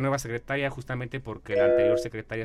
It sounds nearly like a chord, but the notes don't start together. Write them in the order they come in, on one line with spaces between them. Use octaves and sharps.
B4 D#5 F4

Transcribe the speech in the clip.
nueva secretaria justamente porque la anterior secretaria